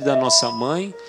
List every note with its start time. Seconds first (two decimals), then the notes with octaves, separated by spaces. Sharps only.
0.02 D#5
0.13 E5
0.24 B5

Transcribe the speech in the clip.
da nossa mãe,